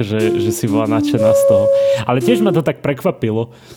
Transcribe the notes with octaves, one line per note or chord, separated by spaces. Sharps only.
F4
D4
D4
C#5
F4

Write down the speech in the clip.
že, že si bola nadšená z toho. Ale tiež ma to tak prekvapilo,